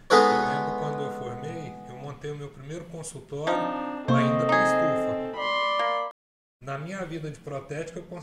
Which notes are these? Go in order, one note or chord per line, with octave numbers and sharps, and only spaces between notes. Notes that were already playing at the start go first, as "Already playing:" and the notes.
G#3 B3 D#4 A4 B4 C#5
F3 C4 D4 D#4
C3 A#3 C4 A4 C5 D#5 C#6
D#4 G#4
D5 B5 C6
A#3